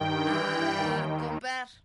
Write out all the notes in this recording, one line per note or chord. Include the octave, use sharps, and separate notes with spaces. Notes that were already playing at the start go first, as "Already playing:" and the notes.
Already playing: G2 D#3 G5
G2 E3
D#2 D#3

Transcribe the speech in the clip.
a comprar,